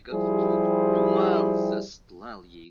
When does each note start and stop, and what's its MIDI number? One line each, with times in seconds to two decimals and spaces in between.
0.13 1.82 53
0.13 1.82 55
0.13 1.82 64
0.13 1.82 67
0.13 1.82 68
0.13 1.82 72